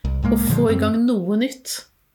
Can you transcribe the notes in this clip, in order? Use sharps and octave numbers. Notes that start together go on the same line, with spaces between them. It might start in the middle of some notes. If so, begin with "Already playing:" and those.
C2
C2 A2 G#3 A#3
A#2 D3 F3 G#3
F#2 A#3 C4